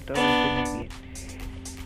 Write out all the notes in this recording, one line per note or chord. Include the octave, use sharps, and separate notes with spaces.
B3 D4